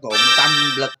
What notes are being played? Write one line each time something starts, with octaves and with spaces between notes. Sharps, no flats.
D6 E6 G6 A6 A#6